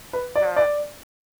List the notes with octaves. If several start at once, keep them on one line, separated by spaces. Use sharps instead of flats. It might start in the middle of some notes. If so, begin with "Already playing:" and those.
B4
D5
D5